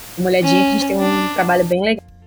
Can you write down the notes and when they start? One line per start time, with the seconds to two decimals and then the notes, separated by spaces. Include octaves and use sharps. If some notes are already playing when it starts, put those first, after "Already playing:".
0.42 C#4
0.99 D4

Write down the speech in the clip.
uma olhadinha que a gente tem um trabalho bem legal.